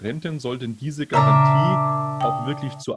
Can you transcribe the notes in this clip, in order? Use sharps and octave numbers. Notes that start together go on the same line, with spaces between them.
A#2 C#3 D4 A#4 E5
G5 D#6